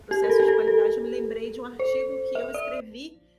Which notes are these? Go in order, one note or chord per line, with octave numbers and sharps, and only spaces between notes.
G4
A#4
A4
G4
A4
A4
C5
E5
D5